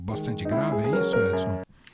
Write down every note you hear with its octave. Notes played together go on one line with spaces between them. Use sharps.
D#3 G#3
D#4
C#2 E4
G#4
G#4
C#3 F#3 A#4
A#4
F#2